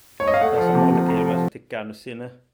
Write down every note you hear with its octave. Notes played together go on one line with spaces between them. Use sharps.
C#5
D#5
F5
A3 F#5
F3
F#5
C3 A5
C3
A3 A#5
F3